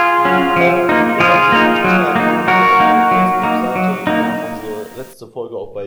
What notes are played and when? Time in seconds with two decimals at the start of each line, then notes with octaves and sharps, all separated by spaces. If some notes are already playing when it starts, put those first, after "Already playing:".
Already playing: F4 G#4
0.25 F#3 C#4
0.56 F3
0.89 A#3 D#4
1.20 F3 F4 G#4
1.52 A#3 D#4
1.84 F#3
2.16 A#3 D#4
2.48 F#3 F#4 A#4
2.80 A#3 D#4
3.11 F#3
3.43 A#3 D#4
3.76 F#3
4.07 A#3 D#4